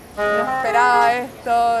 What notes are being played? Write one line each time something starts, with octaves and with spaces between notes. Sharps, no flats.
G#3
C4
G#4
G#4